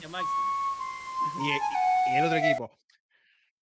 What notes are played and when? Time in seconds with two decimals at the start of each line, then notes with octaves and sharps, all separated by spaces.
0.19 C#6
0.79 C6
1.39 A#5
1.49 A5
1.60 G#5
1.70 G#5
1.75 F#5
2.30 F5
2.41 E5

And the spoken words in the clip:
sentencia máxima. Y, y- y el otro equipo.